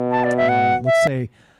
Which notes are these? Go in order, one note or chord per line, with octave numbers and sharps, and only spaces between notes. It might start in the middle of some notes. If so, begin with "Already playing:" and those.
Already playing: B2
A5
D5
E5
F#5
E5